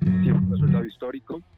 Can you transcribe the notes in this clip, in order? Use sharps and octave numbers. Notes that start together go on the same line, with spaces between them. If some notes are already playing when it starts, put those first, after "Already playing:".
E3
G2 F#3
D3
G2
D3
F#3